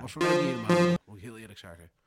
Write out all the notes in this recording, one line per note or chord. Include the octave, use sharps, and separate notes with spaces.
F3
F3